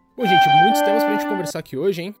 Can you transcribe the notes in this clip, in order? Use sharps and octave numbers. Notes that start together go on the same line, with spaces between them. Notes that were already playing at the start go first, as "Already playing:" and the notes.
G5
D4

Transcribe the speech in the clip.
Bom, gente, muitos temas pra gente conversar aqui hoje, hein?